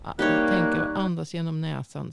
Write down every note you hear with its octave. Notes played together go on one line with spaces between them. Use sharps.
G3 A#3 D#4 C#5 F#6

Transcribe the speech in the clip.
tänka och andas genom näsan.